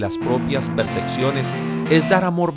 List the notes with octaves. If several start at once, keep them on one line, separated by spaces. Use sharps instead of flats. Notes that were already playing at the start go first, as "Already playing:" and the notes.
Already playing: E4
A2 E3 A#3
A2 E3 A#3
G4
C3 F3 A3 C4 F4
C3 F3 A3 C4
F4
E3 A#3 G4
E3 A#3 A#4
E5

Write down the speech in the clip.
las propias percepciones es dar amor